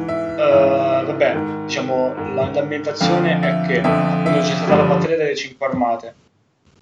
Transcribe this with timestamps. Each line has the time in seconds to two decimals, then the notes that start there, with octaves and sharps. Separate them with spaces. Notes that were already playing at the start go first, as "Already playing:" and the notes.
Already playing: G#2 E3
0.09 E5
0.51 G#2 E3 E5
0.93 D#5
1.34 G#2 D#3
2.17 G#2 D#3
3.01 F2 D3 F3 F5
3.43 E5
3.84 F2 D3 F3 E5
4.26 E5
4.68 G2 D3 F3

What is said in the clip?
eh, vabbè, diciamo, la- l'ambientazione è che appunto c'è stata la battaglia delle cinque armate.